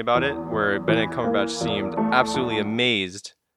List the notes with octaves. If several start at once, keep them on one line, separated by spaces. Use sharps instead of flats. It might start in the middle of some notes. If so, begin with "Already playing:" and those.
E2
E2
E3
A#3
E2
A3
A#1